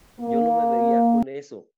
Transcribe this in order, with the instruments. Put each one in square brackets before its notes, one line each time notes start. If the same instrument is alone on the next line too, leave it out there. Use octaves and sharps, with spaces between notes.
[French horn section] A#3